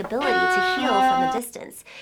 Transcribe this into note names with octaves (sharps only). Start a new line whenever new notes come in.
F#4
C4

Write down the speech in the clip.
ability to heal from a distance.